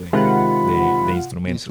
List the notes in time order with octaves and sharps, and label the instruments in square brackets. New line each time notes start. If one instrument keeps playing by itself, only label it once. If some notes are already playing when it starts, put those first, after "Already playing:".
[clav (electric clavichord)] C3 D#3 [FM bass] G#3 [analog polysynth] F4 F#5 [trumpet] B5